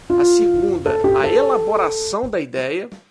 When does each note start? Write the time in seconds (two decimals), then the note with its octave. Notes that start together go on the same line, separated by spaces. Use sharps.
0.10 F4
0.86 A4
1.04 G4
1.24 A4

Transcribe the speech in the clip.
a segunda, a elaboração da ideia,